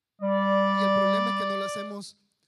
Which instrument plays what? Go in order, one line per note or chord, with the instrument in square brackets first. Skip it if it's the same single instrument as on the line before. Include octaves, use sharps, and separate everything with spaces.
[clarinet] G3 [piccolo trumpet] D5